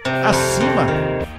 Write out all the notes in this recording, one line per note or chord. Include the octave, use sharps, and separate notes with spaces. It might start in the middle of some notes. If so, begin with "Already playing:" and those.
C3
F2
F2
D#3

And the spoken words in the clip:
acima,